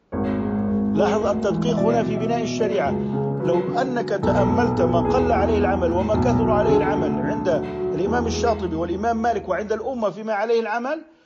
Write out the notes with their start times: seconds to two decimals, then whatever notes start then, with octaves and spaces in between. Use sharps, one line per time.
0.12 G#1 C#5
0.40 G#2
0.67 G#1
0.95 G#3
1.21 D2
1.50 E3
1.69 E5
1.77 B2 D5
2.04 B2
2.17 E5
2.31 B2
2.58 F#3 D5
2.85 C#2
3.13 C#3
3.40 F#3 B4
3.67 D3
3.95 F#3
4.23 B1 A4
4.36 B4
4.49 B1 A4
4.64 B4
4.77 B1 A4
5.05 E2 G#4
5.32 E2
5.60 E2
5.87 A2
6.14 B1
6.42 F#3
6.63 G#4
6.69 D3 A4
6.96 D2
7.23 D3
7.50 F#3
7.78 F#3
8.06 E2
8.33 G#3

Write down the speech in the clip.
لاحظ التدقيق هنا في بناء الشريعة. لو أنك تأملت ما قل عليه العمل وما كثر عليه العمل عند الإمام الشاطبي والإمام مالك وعند الأمة فيما عليه العمل